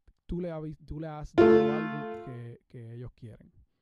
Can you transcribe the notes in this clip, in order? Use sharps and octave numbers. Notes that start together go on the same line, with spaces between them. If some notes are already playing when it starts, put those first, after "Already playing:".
A3 F4